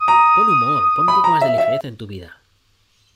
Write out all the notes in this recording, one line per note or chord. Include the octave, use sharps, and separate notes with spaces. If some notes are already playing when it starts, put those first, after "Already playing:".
Already playing: D#6
A#5
B5
A#5
E5
E5